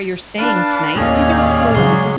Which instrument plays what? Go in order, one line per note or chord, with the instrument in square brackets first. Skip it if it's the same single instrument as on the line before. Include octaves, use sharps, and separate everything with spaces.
[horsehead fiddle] D4 [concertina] B4 F5 A5
[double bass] D#2 [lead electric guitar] A2 [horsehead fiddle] C#4 F5 [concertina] G#4 C#5 D5
[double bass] C#3 F#3 [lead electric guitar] G#3